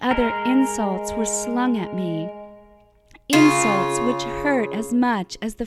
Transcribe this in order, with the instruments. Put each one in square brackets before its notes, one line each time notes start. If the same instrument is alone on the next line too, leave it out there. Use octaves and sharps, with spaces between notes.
[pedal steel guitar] G#3 A#4
[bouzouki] C#3 F4